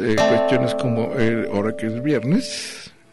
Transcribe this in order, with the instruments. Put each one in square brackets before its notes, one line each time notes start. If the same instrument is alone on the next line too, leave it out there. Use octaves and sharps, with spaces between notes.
[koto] A3 C4 [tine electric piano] D5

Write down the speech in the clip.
eh, cuestiones como eh, ahora que es viernes,